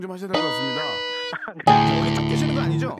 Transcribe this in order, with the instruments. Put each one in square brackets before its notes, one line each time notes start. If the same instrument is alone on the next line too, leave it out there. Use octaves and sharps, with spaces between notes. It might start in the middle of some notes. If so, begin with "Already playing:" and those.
[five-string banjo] D#4 [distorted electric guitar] B4
[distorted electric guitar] D2 [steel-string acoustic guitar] A2 [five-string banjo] G#4 G5